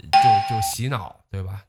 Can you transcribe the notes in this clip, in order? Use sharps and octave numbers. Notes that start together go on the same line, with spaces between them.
G5